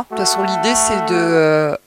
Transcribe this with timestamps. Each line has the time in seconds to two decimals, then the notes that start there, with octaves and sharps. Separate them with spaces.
0.11 A3 F#4